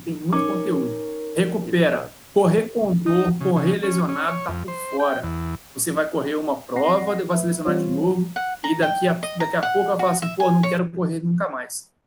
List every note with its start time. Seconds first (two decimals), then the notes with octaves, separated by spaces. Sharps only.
0.33 C#4 D#4 A#4 C#5 D6
3.06 D#4
3.41 C#3
3.56 C#3
3.83 C#4
4.09 C#4
4.28 C#5
4.49 F2
4.68 C5
5.00 G5
5.23 E2
6.75 C4 F#5 A#6 C7
7.33 B4 E5
7.65 E3 G3 C4 F4 C5 C#5
8.36 F#5
8.64 A#5
8.83 G5
9.23 D#5
9.40 A#5
9.63 F#5
9.99 F#4
10.22 E5
10.40 G#5
10.63 C#5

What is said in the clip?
tem muito conteúdo. Recupera. Correr com dor, correr lesionado, tá por fora. Você vai correr uma prova, vai se lesionar de novo, e daqui a, daqui a pouco ela fala assim, pô, não quero correr nunca mais.